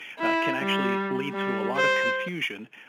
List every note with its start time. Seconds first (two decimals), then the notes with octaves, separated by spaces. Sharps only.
0.19 E4
0.59 G3
1.31 G3
1.76 C5